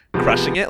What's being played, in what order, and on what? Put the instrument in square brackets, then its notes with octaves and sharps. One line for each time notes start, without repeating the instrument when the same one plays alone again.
[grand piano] C3 F3 G#3 B3